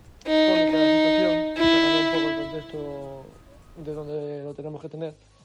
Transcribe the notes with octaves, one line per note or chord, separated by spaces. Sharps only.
D#4
D#4
E4